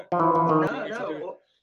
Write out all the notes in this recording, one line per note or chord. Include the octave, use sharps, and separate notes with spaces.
F3
E3
E3
D#3